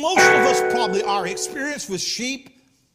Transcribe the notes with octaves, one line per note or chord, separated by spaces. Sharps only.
F#4 A4 B4 D#5 F#5 G5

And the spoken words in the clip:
Most of us probably, our experience with sheep